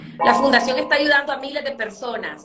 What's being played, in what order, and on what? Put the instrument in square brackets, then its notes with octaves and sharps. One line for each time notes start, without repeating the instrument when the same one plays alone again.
[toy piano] C5 E5 G#5 B5 C6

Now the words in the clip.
La fundación está ayudando a miles de personas.